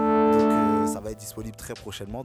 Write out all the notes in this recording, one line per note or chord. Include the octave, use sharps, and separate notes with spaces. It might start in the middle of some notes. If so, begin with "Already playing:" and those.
Already playing: A3 D4 A4